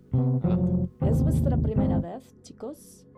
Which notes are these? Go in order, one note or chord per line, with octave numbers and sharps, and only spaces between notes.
C3 B3
F1 F3 F#3
A1 D#2 C3 C4
G1 E2 G#3 C4